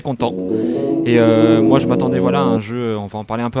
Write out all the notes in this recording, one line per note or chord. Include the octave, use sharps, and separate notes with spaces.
E2
F#2
F#2
A2
B2
C#3
E3
D#3
D#3
E3
C#3
E2
F#2
F#2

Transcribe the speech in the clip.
content. Et euh, moi je m'attendais voilà à un jeu, on va en parler un peu